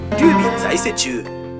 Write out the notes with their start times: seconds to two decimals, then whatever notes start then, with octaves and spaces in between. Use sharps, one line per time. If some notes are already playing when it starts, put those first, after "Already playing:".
0.12 G#3
0.22 G3
0.33 G3
0.44 A#3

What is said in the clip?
劉備在世中